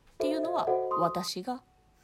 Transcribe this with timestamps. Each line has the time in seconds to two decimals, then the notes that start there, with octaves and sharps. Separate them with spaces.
0.20 F#4 A4 C5 E5
0.31 E5
0.43 D#5
0.56 E5
0.67 F#4 A4 C5 D#5 F#5
0.91 C6 D#6